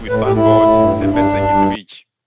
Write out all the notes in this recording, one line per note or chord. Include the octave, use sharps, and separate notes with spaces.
A2 B4
A2 G4
E4
A2
A2
G2
G2
G2 D4
G2
G2